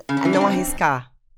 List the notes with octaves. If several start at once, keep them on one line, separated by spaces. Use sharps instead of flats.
C#3
C#4
E3
D4
C4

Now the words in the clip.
não arriscar.